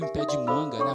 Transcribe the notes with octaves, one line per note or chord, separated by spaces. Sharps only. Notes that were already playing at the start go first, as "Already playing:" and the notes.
G4 A#4 E5 G#5
D#4 E5 D#6
D5 F#5 C6
A4 C5 F5 B5 E6
D4 A4 C#5 G5 C#6 D6